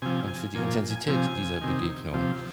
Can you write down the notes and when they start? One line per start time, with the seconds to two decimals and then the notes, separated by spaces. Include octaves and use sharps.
0.02 C3 G#5
0.06 F3
0.28 G#5
0.55 A#2 F3 G#5
0.90 G#5
1.07 C3 F3 G#5
1.61 C3 D#3
2.13 C3 F3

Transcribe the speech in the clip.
und für die Intensität dieser Begegnung.